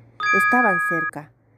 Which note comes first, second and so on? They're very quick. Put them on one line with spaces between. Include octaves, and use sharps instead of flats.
D#6 G#6 D7